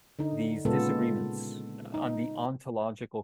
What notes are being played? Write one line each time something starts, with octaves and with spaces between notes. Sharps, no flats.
D3 D#4
A#2 C#3 G#3 B3 F4 A4
D#4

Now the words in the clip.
these disagreements uh, on the ontological